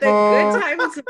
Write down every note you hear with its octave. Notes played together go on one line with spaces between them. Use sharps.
G#3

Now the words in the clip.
the good times